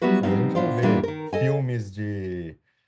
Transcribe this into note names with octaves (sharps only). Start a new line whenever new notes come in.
F#3 G3 B3 E4 F#4 B4
F3 G3 B3 C4 D#4 F4
A2 B3 D4 F4 C5 D5
A#2 E3 G3 B3 D4 F4
D#3 A#4
A4 D#5 G#5